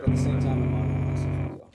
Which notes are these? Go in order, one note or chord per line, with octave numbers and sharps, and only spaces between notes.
B1 F#2 C#3 B3